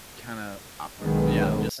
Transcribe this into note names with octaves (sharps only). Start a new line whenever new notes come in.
B1 D3 D#3 G#3 B3